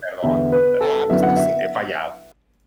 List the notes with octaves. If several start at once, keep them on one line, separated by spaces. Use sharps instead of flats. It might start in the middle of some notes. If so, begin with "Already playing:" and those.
E2 D3 B3 E5
B4
A4
F#2 D3 F#3 B3 E4 E5
F#5
E5